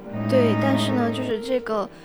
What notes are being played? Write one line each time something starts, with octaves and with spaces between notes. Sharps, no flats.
A2 G#3 C#4 D#4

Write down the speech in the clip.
对，但是呢，就是这个，